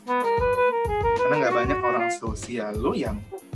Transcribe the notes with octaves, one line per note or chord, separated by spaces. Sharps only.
B3
A#4
B4
B4
A#4
G#4
A#4
B4
A#4
F4
F#4
F#4
F#4
F4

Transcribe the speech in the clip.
Hmm. karena nggak banyak orang sosial lu yang